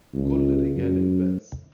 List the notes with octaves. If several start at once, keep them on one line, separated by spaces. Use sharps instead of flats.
C#2
F#2